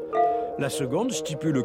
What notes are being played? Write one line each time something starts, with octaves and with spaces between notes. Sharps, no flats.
A4 E5 F5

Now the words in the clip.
La seconde stipule